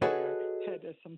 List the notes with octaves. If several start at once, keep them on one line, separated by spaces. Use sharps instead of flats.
F#4 G#4 A4 B4 C#5 D#5